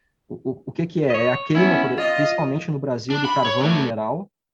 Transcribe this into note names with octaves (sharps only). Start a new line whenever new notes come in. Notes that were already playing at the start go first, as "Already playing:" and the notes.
C#5 D#5
B3 C#4 E4
F4 D#5
D4
B5
C#5
D3 A3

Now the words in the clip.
o, o que, que é? É a queima, principalmente no Brasil, do carvão mineral,